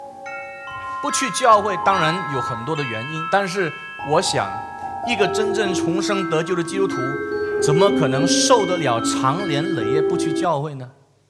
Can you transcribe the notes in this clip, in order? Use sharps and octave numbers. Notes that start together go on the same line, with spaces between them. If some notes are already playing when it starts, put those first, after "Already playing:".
Already playing: C#5 G5 G#5
F6 A#6 C#7 E7
C6
E6 G#6 C7
G#5 C6
A#5
G#5 E6 G#6 C7
A#5 E6
G#6 C#7 E7 G7
E6
G#6 C#7 E7 G7
G#5 A#5
G5
G#5
E6 G#6
G#5
G5 A#5
F5
G4 E6 G#6
F4
E4 C#6
E6 G6 C7
E4 C#6
C#4
F4 E6 G6 C7
G#4
G#4 G6
G#4
G4
C#7 G7
C4
C#4 G6
E4 C#7 G7
C#4 E6
E4 G#6 C#7 G7
G4 E6
E4
G#6 C#7 G7